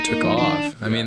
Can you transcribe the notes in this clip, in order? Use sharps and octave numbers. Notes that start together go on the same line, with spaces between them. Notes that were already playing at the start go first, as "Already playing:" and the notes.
Already playing: D#4
A#3
F3
D#3 D4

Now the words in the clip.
took off. I mean,